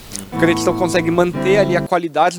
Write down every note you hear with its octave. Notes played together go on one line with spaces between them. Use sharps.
A2 E3 B3
D3 G3 C4 E4